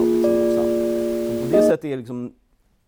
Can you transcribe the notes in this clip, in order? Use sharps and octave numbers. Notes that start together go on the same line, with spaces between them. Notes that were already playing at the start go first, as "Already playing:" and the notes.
Already playing: A#3 F4 G#4
D5
A#3 D#4 G#4 D#5